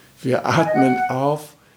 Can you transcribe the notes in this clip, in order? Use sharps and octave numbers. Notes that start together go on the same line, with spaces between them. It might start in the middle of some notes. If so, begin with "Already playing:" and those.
G#5
D#5
F#5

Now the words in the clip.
Wir atmen auf,